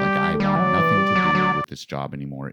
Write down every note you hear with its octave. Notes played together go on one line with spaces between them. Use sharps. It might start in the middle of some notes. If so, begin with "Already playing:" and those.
Already playing: G3 G4
A3
G3 D5
E3
F#3
E3
G3
F#3
F#3